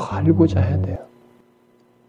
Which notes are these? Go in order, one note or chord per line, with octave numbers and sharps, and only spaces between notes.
G2
F#2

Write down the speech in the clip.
알고자 해야 돼요.